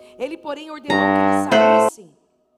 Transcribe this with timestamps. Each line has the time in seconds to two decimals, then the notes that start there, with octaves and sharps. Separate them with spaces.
0.90 G2 A#5
1.51 A2 A3 C5 F#5